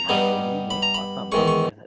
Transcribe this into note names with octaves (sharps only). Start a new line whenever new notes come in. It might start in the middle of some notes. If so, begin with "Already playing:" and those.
Already playing: A#5
G2 G3 B3 D#4
B5
A#5
B5
E2 D#3 G#3 C#6
C#6